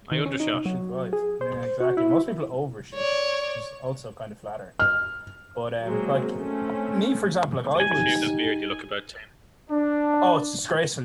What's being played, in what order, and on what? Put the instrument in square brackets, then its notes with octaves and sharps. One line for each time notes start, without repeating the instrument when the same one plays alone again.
[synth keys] D#3
C#4
D#4
F#3
G#4
C5
F#4
E4
[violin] C#5 D5
[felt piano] F6
[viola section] F#3 G#3 A#3 C4 G#4
A3 C4 C#4
[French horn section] D#4 G4 [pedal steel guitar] G#5
[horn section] D4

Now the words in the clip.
I undershot. Twenty five. Yeah, exactly. Most people overshoot, which is also kind of flattering. But um, like me, for example, like I If you shave that beard, you look about 10. Oh, it's disgraceful.